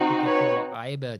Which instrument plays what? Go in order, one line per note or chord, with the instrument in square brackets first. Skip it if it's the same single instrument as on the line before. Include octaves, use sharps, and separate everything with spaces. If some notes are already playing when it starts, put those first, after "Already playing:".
Already playing: [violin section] C4 D#4 F#4
B4 C#5